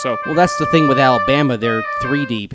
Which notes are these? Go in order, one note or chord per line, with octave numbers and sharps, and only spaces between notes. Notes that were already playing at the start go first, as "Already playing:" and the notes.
Already playing: D5
C5
D5
D#5
D5
C5